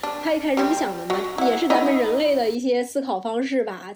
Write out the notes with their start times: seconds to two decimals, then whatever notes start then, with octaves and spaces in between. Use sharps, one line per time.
0.03 D4
0.57 G3 C4
1.10 F#3
1.38 E4 F#5
1.70 D#4 E4 D#5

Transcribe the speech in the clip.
他一开始这么想的嘛，也是咱们人类的一些思考方式吧。